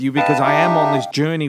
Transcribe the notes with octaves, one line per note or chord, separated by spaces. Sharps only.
B4 D#5 F5 G5 A5
D4 D#4 G4 E5